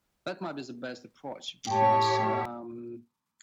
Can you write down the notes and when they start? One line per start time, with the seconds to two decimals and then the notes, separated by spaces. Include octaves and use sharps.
1.67 A2 G4 C#5 G5 A5